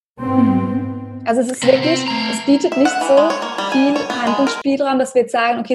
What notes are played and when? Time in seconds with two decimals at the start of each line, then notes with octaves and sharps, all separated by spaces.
0.22 G#2 B3 C4
1.63 C3 B3
1.83 C4
2.08 A3 A#5
2.72 E5
2.85 F#5
3.01 E3
3.17 G#3
3.30 C#5
3.42 A#3
3.58 G3
3.72 G#5
3.96 C#5
4.10 B3
4.27 G#3
4.47 A#4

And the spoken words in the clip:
Mhm. Also es ist wirklich, es bietet nicht so viel Handlungsspielraum, dass wir jetzt sagen, okay,